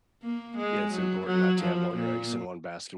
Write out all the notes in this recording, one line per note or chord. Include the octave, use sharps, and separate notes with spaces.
A#3
G#3
F#3
F#3
F3
A#2